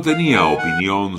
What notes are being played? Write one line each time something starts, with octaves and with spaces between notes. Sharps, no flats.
F5
D#3
G#5
F#5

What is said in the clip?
tenía opinión